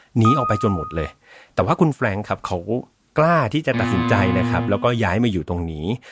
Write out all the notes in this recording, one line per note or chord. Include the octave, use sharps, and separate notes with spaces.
D#6
A#2 B3